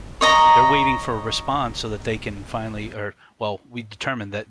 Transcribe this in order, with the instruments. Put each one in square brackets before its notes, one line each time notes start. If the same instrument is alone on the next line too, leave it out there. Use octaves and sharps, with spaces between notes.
[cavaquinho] C#5 D#5 A#5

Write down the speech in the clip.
Right. They're waiting for a response so that they can finally, or well, we determined that